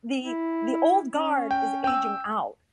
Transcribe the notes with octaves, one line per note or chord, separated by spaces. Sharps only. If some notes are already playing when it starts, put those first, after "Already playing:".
E4
C#4
G5
G5 E6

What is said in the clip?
The, the old guard is aging out.